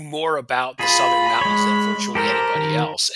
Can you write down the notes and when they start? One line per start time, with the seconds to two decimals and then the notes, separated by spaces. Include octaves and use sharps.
0.79 F4 G#4 B5
1.41 G#3 C#5
2.15 G4 A4 A#4 C5
2.55 D#3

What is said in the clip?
more about the southern mountains than virtually anybody else,